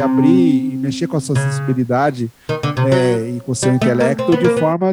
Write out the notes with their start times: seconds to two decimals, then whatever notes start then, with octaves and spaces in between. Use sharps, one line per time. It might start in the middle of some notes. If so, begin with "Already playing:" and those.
Already playing: C3
1.35 C#3
2.49 D#3
2.63 D3
2.77 C3
2.92 F#3
3.63 G3
3.81 A3
4.00 A#3
4.19 C4
4.32 B3
4.44 A#3
4.57 B3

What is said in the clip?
abrir e mexer com a sua sensibilidade é, e com o seu intelecto de forma